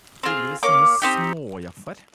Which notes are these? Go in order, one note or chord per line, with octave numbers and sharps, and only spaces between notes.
C4 F4 G#4
A#3 C#4 D6
C4 D#4 G4